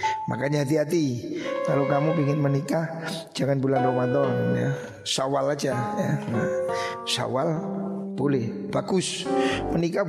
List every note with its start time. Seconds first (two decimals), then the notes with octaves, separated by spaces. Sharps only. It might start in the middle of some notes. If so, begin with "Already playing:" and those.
0.03 A5
1.42 C5 C#5
3.76 E4 B4 F#5
4.23 F#3 G#3 G#4
5.72 G#3
6.34 F#4 C5
6.69 A#3
7.56 G3
9.25 C4 C#4 G4
9.52 G1 F2 D3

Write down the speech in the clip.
Makanya hati-hati kalau kamu ingin menikah jangan bulan Ramadan ya. Syawal aja ya. Syawal boleh, bagus. Menikah